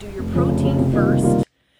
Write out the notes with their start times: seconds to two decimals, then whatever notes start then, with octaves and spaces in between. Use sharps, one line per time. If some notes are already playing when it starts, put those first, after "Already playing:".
0.19 F1
0.35 F2 C#3 F3
0.49 F1
0.64 F2 C#3 F3
0.79 C3
0.93 D#3 G3 A#3 F4
1.08 C3
1.22 D#3 G3 A#3 F4